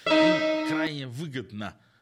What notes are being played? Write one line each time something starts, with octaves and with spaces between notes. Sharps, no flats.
D#4 E5